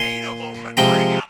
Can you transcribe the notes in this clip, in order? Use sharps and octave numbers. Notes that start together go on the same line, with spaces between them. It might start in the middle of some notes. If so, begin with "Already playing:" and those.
Already playing: A#2 G#5 C6
C3 F3 G#3 G5 A#5